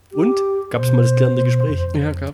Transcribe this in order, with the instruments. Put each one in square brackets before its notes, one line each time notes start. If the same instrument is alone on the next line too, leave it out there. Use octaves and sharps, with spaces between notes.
[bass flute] G4
[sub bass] B2 [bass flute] C5
[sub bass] F2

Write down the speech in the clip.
Und? Gab es mal das klärende Gespräch? Ja, gab's.